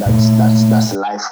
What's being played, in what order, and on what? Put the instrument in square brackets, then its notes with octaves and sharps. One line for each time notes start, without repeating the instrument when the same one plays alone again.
[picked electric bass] A#2 A3